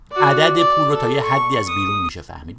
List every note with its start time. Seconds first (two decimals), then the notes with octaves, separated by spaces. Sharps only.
0.11 F#4 D5
0.58 D5
0.94 A4
1.23 C#6
1.68 D#6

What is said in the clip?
عدد پول رو تا یه حدی از بیرون میشه فهمید.